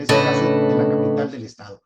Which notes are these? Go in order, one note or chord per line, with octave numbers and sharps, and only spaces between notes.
A2 C#3 D4 A4 B4 D#5